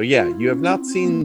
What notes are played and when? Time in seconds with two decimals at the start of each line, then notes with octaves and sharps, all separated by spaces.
0.13 F4
0.31 E4
0.49 C#4
0.68 C4
0.86 C4
1.05 A#3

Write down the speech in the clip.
yeah, you have not seen